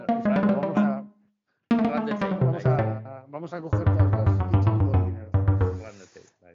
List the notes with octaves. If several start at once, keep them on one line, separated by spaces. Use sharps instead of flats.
A#3
G#3
G3
G#3
G3
G3
G#3
A#3
A3
A#3
A3
G#3
G3
F#3
C3
C3
A2
G#2
G2
G2
A2
G2
F#2
G2
A2
G2
F#2
G2
G2
F#2